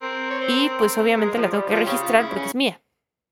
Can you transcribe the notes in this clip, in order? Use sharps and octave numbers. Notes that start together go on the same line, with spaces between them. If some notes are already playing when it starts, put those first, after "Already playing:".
Already playing: C4 A#4
C#5
C5
A#4
G#3
F3
G3
F3
F4
C#3 G4
F4
E4
C#4